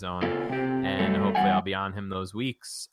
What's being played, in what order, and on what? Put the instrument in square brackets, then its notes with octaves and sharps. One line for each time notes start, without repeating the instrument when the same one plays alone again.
[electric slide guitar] C#3 A#3 F4 A4
C3 G4
F#3 G3 A3 A4
E2 G3 F#5 G#5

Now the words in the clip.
zone, and hopefully I'll be on him those weeks.